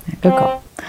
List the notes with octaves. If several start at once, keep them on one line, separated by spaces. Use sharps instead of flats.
C4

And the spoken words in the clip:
Good call.